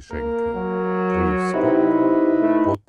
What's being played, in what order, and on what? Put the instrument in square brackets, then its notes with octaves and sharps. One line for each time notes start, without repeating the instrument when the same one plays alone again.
[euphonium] A#3 [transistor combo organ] A#4
[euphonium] F#3
[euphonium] C3 [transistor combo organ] D#4 E4 B4
[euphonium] C3
A3